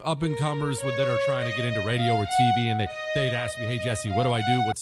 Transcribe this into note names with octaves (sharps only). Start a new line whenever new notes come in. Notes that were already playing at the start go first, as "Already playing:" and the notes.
A#4
C#5
D#5
D#5
F5
F#5
D#5
D#5
F5
F#5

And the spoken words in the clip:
up and comers that are trying to get into radio or TV and they, they'd ask me, Hey, Jesse, what do I do? What's